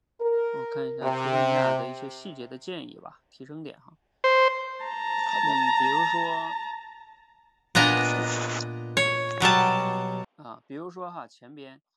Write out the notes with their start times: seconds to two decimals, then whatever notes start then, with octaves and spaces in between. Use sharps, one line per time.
0.21 A#4
1.02 C3
4.24 C5
4.84 A5 A#5
7.75 A#2 B3 D4 D#5 A#5
8.97 C#5
9.40 B2 F#3 G3 A5